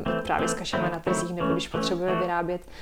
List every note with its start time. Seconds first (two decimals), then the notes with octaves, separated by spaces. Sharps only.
0.06 E3 A3 C4
0.39 E3 A3 C4
0.73 D#3 F#3 A3 C4 E4
1.06 D#3 F#3 A3 C4 E4
1.40 E3 A3 C#4
1.74 E3 A3 C#4
2.08 E3 A3 D4 F#4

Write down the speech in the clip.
právě s kašema na trzích, nebo když potřebujeme vyrábět,